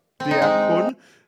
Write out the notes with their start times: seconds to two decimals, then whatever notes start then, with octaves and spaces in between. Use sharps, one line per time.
0.20 C4
0.31 D#4
0.42 G#3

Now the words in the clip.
Det er kun